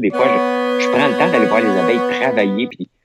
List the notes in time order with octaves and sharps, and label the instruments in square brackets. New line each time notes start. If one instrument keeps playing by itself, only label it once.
[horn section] B3 [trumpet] C#5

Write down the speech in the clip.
des fois, je, je prends le temps d'aller voir les abeilles travailler. Puis